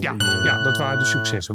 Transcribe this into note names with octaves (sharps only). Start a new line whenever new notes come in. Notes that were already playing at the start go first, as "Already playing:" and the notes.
A2 F#6